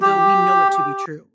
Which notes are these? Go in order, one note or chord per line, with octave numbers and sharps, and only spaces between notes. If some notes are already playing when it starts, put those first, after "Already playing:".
G4